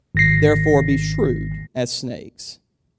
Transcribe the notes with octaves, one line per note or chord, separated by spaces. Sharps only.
G#1 A#6 C7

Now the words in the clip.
Therefore, be shrewd as snakes